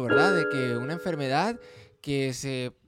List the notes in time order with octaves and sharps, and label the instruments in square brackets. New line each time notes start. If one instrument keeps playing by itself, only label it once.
[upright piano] D4 G#4 A4 [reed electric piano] B4 F6 G#6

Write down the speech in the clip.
¿verdad? De que una enfermedad que se